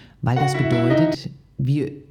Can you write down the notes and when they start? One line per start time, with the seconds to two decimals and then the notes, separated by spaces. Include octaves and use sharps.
0.36 F#4 F#5
0.54 E4 E5
0.72 E4 E5
0.90 D#4 D#5